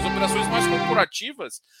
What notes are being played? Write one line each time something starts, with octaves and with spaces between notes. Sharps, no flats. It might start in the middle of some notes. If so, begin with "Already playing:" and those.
Already playing: C2 C3 D#3 G3 G4 A4
F4 G4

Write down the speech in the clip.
As operações mais corporativas,